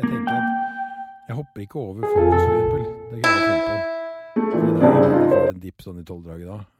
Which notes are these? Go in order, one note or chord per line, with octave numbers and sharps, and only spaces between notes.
A#3
G5
G#4
F2 F4 A4 G#5
A4
A#2
E4
A3
A#2 E3
C2 G2 C#3 C4 G#4 D5
D#4 F4
C5